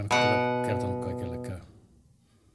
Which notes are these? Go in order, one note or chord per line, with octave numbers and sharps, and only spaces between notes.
B2 F#5